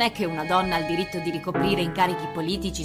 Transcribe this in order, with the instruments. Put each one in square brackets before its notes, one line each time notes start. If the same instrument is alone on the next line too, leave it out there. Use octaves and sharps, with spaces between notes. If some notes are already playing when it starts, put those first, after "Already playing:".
[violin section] D#5 G#5 C#7
[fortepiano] C#3 E3
[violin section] A4